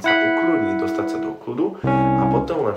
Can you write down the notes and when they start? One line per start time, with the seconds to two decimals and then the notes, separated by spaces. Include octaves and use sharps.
0.04 E4 F#5 B5
1.84 C2 C#4